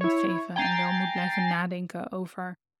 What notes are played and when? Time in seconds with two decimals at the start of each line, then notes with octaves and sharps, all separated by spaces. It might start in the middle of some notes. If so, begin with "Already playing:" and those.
0.01 E4 C#5
0.56 G5 G#5 A#5 A6 C7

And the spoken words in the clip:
moet geven en wel moet blijven nadenken over